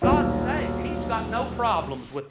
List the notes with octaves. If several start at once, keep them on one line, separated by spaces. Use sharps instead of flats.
D#1 B1 F4